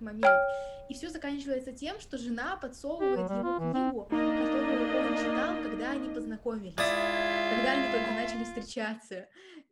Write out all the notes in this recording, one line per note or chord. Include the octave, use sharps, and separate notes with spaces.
C#5 G5 F6
G4
F#3
G3
F4
E3
C4
A#3 D4 D#4 D#5
G#3 E4 F4 D5 E5 D#6